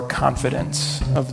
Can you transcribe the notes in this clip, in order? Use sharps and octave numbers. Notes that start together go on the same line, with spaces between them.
F#2
C#3
D3
C3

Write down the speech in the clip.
confidence of